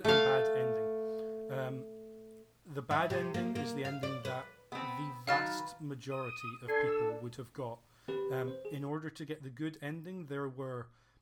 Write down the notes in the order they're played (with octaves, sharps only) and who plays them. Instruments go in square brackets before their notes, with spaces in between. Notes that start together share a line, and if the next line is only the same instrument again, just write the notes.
[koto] A3 F5
[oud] E4
C3
A#3
A#3
F5
D5
B4
[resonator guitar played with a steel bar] B3 C4
[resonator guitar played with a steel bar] D#3 F#3 B4 [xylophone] F5 F6 A6
[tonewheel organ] D#6
[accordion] D4 A4 [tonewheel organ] G#5 C6
[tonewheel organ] E6
[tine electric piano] D#3 C4 G4 B4
C5
G#4